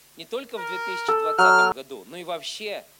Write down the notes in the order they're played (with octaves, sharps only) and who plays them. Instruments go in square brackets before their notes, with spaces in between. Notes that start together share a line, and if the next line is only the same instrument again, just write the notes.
[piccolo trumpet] A#4
[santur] A4
[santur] F#3 [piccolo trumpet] F6